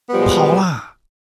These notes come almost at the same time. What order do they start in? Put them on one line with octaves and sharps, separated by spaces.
B3 G3 F3 B2 G#3